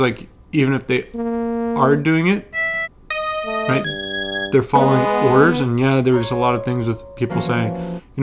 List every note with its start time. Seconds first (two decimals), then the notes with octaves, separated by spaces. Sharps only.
1.14 A#3
2.54 E5
3.10 D#5
3.44 A3
3.84 G2 G#6
4.75 G#3 B3
6.12 C#5 A#5 C6
7.29 E3 F3 A#3 C#4 F4 F#4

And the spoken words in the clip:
like even if they are doing it right they're following orders and yeah there's a lot of things with people saying you